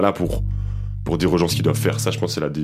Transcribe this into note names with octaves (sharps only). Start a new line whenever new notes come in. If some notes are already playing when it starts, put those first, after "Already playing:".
G1
A2 D3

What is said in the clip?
là pour, pour dire aux gens ce qu'ils doivent faire. Ça, je pense, c'est la,